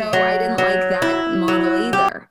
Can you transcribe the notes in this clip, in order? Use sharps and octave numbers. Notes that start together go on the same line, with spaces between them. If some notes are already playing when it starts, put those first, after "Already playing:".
Already playing: A3
F#3
F#3
E4
F#3
G4